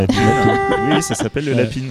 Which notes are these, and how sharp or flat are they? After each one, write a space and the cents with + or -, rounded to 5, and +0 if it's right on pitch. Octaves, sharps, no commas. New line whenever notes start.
G4 +5